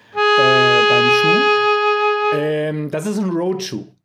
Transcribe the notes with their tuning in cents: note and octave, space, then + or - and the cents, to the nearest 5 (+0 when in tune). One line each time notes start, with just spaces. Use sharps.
G#4 +10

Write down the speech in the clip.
äh, beim Schuh. Ähm, das ist ein Roadschuh.